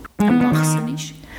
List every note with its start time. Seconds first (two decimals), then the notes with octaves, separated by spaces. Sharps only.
0.20 G#3
0.30 B3
0.41 B3
0.52 D#3